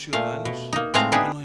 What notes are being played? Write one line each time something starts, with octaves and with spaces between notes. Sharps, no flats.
A#2 A3 F5
B2
A#3 D#4
A2 G#3 A3 C4 F5 A#5
B3 D4 D#4 G4 G#4